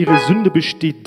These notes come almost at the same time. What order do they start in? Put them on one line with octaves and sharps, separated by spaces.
G#4 B4 G#5